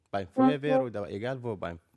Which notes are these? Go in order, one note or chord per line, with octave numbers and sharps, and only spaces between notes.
C4
C4